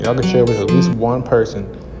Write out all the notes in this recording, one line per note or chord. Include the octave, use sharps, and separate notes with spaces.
B2
F#3
A4
F3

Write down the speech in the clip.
Y'all can share with at least one person.